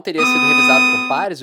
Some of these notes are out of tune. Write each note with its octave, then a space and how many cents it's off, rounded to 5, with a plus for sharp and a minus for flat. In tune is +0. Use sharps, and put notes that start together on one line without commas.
B3 +40 D#6 +0